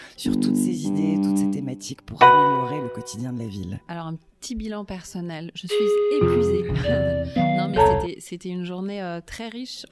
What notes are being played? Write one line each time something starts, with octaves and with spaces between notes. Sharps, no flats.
G1
G2
F#4 B4 F#5
G#4
F2 C3 F3 F4
E1 A#1 C#3
E2 C3 D5
D#3 F#3 B3 F5
E1 C2 A4 C#5 A5 A#5